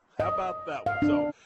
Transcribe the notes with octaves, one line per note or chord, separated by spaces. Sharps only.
D#5
F5
D4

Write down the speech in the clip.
How about that one? So,